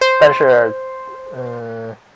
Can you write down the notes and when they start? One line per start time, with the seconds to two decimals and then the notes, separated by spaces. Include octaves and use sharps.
0.01 C5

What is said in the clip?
但是嗯，